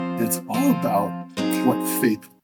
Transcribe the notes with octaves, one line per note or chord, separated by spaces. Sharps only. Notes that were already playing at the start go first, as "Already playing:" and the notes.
Already playing: F3 C4 F4 C5
F3 C4 F4 C5
F#3 C4 D#4 G#4 C5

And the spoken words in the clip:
And it's all about what faith